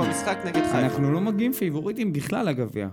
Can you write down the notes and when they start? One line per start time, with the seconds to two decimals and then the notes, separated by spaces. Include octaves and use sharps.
0.02 G#2 G#3 A#3 C#4
0.54 A3 D#4 F4